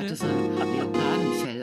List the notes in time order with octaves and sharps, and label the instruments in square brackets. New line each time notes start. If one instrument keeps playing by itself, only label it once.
[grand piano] G#2 F3 A#3 [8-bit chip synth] F#4
[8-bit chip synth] F#4
[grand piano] D#3 G#3 B3 [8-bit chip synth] F4 G#4